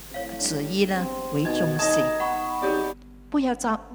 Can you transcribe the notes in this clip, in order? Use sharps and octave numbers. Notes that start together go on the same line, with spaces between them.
A2 C#5 F5
C4
B2 D#4 D#5 G#6
D#4 D#5 A5 D#6 G#6
F#5 B5 C#6
F#3 D#4 G4 D5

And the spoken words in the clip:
旨意呢为中心。不要照